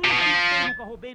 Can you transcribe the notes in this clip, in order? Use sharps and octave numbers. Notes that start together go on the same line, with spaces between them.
C3
B2
F3